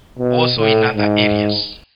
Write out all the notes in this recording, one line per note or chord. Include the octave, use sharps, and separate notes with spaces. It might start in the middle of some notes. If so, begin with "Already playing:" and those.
B2
A2
G#2